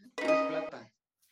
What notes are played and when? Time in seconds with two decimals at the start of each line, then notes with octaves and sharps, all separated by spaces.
0.18 B4
0.21 D#4
0.25 C#4
0.28 D#5